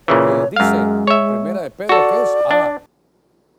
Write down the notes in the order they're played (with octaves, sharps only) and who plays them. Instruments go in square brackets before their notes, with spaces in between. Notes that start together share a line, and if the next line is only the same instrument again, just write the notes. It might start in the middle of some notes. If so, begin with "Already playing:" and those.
[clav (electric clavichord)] A#2 C#3 E3 [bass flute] C#5
[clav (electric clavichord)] F#2 F5 [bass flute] G#3
[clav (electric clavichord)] C#5 E5
[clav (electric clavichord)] F#4 A4 [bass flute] D5
[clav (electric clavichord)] D4